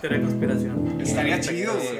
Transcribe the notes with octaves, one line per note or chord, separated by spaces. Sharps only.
B2 G#3 B3 E4
B2 G#3 B3 E4
C3 E3 A3 D4
C3 E3 A3 D4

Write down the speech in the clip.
teoría de conspiración. Estaría Eh, chido, güey.